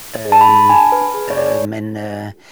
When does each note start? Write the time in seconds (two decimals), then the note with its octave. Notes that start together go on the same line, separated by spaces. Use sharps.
0.25 G#4
0.32 A5
0.41 B5
0.69 D4 G#5
0.92 B4
1.14 G#4
1.31 C#5
1.37 D5